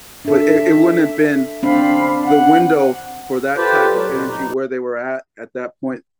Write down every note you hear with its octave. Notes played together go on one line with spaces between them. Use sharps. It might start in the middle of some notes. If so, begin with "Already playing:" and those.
D4 A4 E5
C4 D4 F5 B5
F#5
F4 G4 A4 B4 C5 D5
F#3
B2
D#4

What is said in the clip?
but it, it wouldn't have been the window for that type of energy where they were at at that point